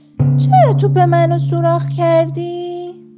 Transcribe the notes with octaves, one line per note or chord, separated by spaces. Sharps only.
C#3 B3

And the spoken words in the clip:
چرا توپ منو سوراخ کردی؟